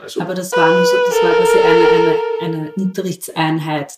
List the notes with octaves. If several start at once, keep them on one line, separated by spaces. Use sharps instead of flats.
B4
A4 A#4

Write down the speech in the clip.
Also Aber das war nur so, das war quasi eine, eine, eine Unterrichtseinheit.